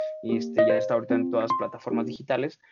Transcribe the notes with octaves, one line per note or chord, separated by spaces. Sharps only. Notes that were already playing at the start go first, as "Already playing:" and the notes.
Already playing: D#5
A#3 G4
D#5
C5
C4 F4
C6
A#3 D#4 G4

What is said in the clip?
y este ya está ahorita en todas las plataformas digitales